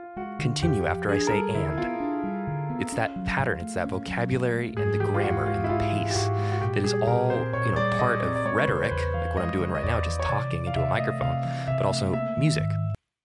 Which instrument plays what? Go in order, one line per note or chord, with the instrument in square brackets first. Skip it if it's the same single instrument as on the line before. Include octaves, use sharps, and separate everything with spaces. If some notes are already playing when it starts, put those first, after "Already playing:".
Already playing: [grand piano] F4
[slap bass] G#3 [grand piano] F#4
[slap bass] D3
[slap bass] F2 [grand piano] G4
[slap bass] F3
[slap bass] D4 [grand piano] G#4
[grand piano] A#4
[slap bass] G3 [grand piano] A4
[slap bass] D3 [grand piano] E4
[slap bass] B3 [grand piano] F4
[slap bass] D4
G3
D3
B3
C#4
F#3
A2
A3
C#4
F#3
A2
A3
[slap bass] G#2 [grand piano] G#4
[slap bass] E3 [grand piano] G4
[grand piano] F4
[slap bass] G#2 [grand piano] F#4
[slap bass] G#3 [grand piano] F4
[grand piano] E4
[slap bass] G#2 [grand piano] F4
[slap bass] E3
[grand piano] G4
[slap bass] G#2 [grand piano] F#4
[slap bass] G#3
[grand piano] F#4
[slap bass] A#2 [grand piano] G4
[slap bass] G3 [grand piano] G#4
[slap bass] A#2 [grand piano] A#4
[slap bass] C4 [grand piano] C5
[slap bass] A#2 [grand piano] C#5
[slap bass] G3 [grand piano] D5
[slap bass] A#2 [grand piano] D#5
[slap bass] C4 [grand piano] D5
[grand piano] D5
[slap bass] G#3 [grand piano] C#5
[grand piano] B4
[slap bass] C#3 [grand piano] C5
[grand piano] C5
[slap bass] E2 [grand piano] B4
[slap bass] E3 [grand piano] F5
[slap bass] G#3 [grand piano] D#5
[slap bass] C#3
[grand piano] D#5
[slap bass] E2 [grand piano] D5
[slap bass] E3
[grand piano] C#5
[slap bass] C3 [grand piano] D5
[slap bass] E3
[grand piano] F5
[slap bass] C3 [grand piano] E5
[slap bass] A3 [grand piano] D#5
[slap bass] C3 [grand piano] F5
[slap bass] E3
[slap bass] C3 [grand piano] E5
[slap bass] A3
[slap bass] A#3 [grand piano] E5
[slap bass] D#3
G#2